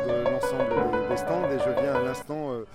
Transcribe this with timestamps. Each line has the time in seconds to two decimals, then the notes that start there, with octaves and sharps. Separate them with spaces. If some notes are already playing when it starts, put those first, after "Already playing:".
Already playing: D3 C#5
0.09 D5
0.26 C#5
0.43 B4
0.60 C#5
0.71 A#4
0.76 D3 B4
0.79 D2
0.93 B4
1.11 C#5
1.27 D5
1.44 C#5
1.60 D5
1.77 C#5
1.95 B4